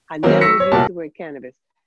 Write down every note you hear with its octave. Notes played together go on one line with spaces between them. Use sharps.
D#3 E3 F#3 A#3 C4 C#4
C#6 E6 A#6 B6 C#7
C#5
G1 C2 A#2 F#4 A5